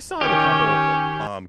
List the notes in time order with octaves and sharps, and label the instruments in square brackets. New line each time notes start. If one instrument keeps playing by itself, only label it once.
[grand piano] D#3 [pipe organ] C#4 [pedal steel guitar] G4